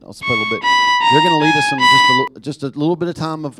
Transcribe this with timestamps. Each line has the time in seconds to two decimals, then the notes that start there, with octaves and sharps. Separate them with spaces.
0.24 C#6
0.63 B5
1.02 A#5
1.42 G#5
1.80 B5